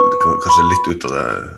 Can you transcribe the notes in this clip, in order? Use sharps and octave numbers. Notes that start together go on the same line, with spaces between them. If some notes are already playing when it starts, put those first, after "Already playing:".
Already playing: B4 C#6
C#6
B5